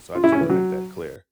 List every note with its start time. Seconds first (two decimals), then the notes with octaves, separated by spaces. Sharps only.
0.15 F4
0.24 E4
0.32 C#4
0.41 E3
0.50 F#3